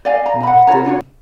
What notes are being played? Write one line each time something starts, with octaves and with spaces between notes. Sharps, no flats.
D5 D#5 F5 G#5
A#5
F#5 B5
F4 G#4 C#5 A#5
D4 F4 F#4 C#5